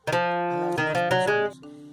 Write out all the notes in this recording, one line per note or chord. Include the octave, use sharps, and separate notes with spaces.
D#3
F3
D#3
F3
F#3
G#3